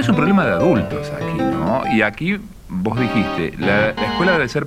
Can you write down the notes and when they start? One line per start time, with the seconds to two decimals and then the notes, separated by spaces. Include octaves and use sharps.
0.01 A#2
0.13 B3
0.25 G4
0.43 D5
0.60 C5
0.76 F#2
0.91 D3
1.21 E3
1.39 C4
1.52 F#3
1.67 E5
1.84 G5
2.97 G3 C#4 D#4
3.62 F#2 A2 C#3 F#3 G#3
3.97 G#3 A#3 F#5 C6